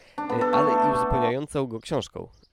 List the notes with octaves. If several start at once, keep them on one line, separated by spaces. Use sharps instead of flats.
D4
B3
A4
A3